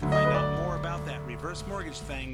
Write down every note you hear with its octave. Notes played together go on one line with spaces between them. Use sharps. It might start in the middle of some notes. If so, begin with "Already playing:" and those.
Already playing: D2 D3 F#3
D#5
B4
D5